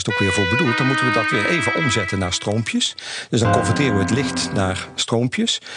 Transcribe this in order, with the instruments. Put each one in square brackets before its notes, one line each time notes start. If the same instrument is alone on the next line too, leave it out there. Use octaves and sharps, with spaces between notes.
[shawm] B4
D#4
E4
[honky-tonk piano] B1 F2 [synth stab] G#2 F5 F#6 [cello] C3 B3 [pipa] C5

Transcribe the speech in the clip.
het ook weer voor bedoeld, dan moeten we dat weer even omzetten naar stroompjes. Dus dan converteren we het licht naar stroompjes.